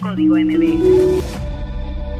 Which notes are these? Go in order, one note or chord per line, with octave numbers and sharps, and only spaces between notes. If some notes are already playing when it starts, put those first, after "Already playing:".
Already playing: B2 F#3
D#4
E4
F#4